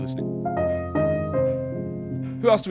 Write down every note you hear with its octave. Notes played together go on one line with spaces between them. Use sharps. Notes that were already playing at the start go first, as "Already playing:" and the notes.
Already playing: C3
F3 G#3
F5
F2 D#5
D#3 G#3 D#5
C3 C5
F3 G#3
C3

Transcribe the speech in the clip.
listening. Who else do